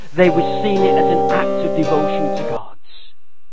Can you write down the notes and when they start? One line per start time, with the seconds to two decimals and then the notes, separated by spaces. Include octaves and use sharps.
0.23 C3 G3 C#4 G4 A#4
0.76 C3 G3 C#4 G4 A#4
1.29 G3 C4 D#4
1.83 G3 C4 D#4
2.37 D#3 G3 A#3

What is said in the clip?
they were seeing it as an act of devotion to God.